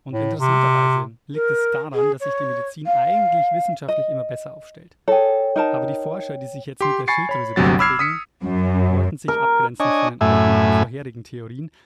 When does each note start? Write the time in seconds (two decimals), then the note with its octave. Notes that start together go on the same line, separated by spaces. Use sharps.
0.12 A2
0.38 C3
1.34 A#4
1.94 G#4
2.20 C#5
2.86 F5
3.88 D#5
5.08 G#4 A4 C#5 G5
5.56 D#4 A#4 A5
6.81 G4 C6
7.08 G#5 B5 C#6 A6 C7 C#7
7.29 C#5 B5
7.56 G1 D2 C3 F#3 A6
7.79 B5 D6 E6 F6 G#6 C7
7.99 D#6 B6 C#7
8.44 F#2
9.28 A#4
9.80 D4 C#5 D#5 G#5
10.21 F#2 A2 A3 E5 G#5